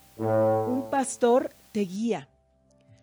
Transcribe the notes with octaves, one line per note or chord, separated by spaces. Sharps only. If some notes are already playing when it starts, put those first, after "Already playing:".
A2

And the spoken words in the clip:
Un pastor te guía,